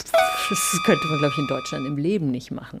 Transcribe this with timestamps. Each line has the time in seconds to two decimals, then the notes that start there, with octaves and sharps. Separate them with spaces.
0.14 E5 F#5 D6 D#6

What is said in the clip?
Das könnte man, glaube ich, in Deutschland im Leben nicht machen.